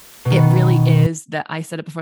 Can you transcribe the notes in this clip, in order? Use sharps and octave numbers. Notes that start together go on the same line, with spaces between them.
B2
D#3
B3